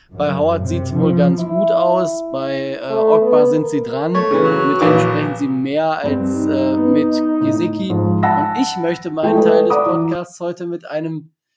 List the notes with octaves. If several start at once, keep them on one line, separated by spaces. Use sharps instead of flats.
F#2
C3
F3
E4
A3
B3
A#4
A3 C#5
C#3 E3
F#3
A#1 E3 D6
G2 C4
D#4
B3
A2
G#2 F3
F#5 G#5 A5 B5 E6 A#6
G#3 A3 E4 A4 G5
A4 B4 D#5 G#5
D5 F#5 A#5 B5 D6 D#6
E3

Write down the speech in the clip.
Bei Howard sieht's wohl ganz gut aus. Bei äh, Ogba sind sie dran. Mit dem sprechen sie mehr als äh, mit Gesicki. Und ich möchte meinen Teil des Podcasts heute mit einem